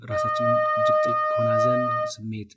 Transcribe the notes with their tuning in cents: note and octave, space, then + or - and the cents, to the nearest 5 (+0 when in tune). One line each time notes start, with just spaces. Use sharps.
D#5 -20